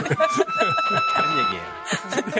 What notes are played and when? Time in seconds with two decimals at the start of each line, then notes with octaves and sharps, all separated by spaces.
0.17 D6
0.48 E6